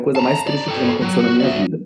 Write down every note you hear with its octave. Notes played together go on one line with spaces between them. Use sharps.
A5 A#5
D5
A4 G5
F#3
F#4
D5 E5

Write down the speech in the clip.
coisa mais triste que já me aconteceu na minha vida.